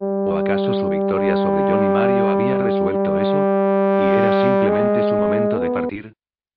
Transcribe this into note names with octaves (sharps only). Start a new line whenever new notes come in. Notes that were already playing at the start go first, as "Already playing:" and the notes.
Already playing: G3
G3
G3
G#3
B3